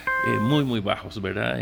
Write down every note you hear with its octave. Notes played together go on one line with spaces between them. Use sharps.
C5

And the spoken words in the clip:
eh, muy, muy bajos, ¿verdad?